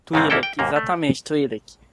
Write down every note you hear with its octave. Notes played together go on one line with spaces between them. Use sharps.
C#2 G#2 D#3 E3 G#3 C4
G1 D#2 A#3 E4 A4 G5
G5
D#2 G#2 A#3
A3